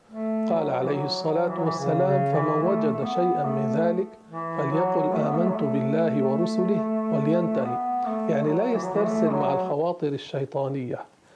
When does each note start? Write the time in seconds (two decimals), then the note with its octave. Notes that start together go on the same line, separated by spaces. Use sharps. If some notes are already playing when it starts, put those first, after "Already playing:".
0.11 A3
0.53 F#3
0.85 E3
0.94 F#3
1.23 F#3
1.50 E3
1.58 F#3
1.65 E3
1.78 C#3
2.06 C#3
2.35 E3
2.63 A3
2.93 A3
3.03 B3
3.45 A3
4.29 E3
4.71 F#3
5.13 A3
5.24 B3
5.36 A3
5.48 F#3
5.55 A3
7.64 B3
8.06 A3
8.47 F#3
8.76 E3
8.84 F#3
8.94 E3
9.04 A3
9.32 F#3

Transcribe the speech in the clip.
قال عليه الصلاة والسلام فمن وجد شيئا من ذلك فليقل آمنت بالله ورسله ولينتهي. يعني لا يسترسل مع الخواطر الشيطانية